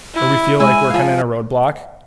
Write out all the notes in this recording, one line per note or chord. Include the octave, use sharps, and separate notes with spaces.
E4
G#3 E4 G#5
F3 F5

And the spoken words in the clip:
or we feel like we're kind of in a roadblock,